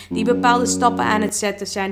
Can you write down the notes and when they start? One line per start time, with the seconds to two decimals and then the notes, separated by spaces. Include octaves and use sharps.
0.10 F2
0.30 F#2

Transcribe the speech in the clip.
die bepaalde stappen aan het zetten zijn.